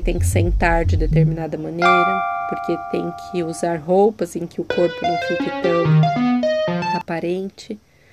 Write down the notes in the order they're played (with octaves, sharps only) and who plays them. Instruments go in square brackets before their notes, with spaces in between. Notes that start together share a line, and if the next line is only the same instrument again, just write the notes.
[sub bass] D#1
F2
G2
G1
E1
D#1
F2
F1
D#3
[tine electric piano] F5 G5 D6
[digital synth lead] B4
F5
C5
C#4
G4
D#3
F5
B3
D#5
F3
A5